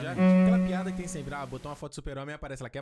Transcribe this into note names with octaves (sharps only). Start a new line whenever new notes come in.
F#3